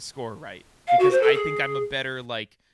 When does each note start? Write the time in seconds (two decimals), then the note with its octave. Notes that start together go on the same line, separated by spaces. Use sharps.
0.88 F5
0.99 F#4
1.11 C5
1.23 A4
1.34 G#4